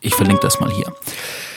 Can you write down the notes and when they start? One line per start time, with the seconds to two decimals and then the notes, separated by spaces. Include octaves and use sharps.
0.12 B4
0.18 D4
0.25 G4
0.31 C#5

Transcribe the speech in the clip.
Ich verlinke das mal hier.